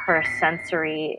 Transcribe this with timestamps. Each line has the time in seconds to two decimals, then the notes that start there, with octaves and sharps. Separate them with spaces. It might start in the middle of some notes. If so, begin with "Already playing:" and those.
Already playing: C#7
0.09 B6
0.20 B6
0.25 C7